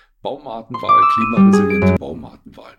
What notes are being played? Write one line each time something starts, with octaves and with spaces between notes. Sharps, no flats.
C6
D6
E6
D#7
G3
G#4
D7
F#2